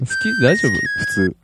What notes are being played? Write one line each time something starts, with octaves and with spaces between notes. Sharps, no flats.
G6
A#6
G#6